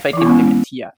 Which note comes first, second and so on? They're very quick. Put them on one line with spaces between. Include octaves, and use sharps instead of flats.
E3 E4 B3 C#4 G#3